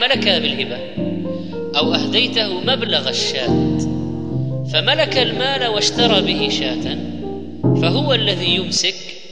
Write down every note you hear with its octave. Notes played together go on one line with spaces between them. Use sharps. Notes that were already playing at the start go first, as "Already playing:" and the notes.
A#2 G3 A#3 D#4 G#4
C5
A#4
G#4
C5
G2 F3 C4 D#4 D5
C5
A#4
A#2 G#3 C4 D#4
A#2 F3 G#3 A#4
G#4
A#4
G#4
A#4
F4
F2 C3 D#3 A#3 D#4 G4
C2 C3 D#3
C5
D5
C5
G4
C2 C3 D#3 G#4
G4
G4
G#4
D#2 D#3 G3 D4 A#4
G#4
G4
G#4
G#4
F2 D#3 A#3 D4 F4
G4
C2 C3 F3 C4 D#4 G#4
G2 F3 A#3 F4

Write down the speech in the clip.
ملكها بالهبة أو أهديته مبلغ الشاة فملك المال واشترى به شاة فهو الذي يمسك